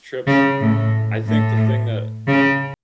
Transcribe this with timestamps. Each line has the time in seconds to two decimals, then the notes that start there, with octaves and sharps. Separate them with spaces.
0.27 C#3
0.60 A2
1.27 A2
2.27 C#3